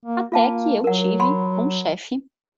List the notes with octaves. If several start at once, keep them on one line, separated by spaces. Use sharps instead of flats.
A#3
A#3 F4 F5 A5
F#3 A#4 F#5
F#5 B5 C6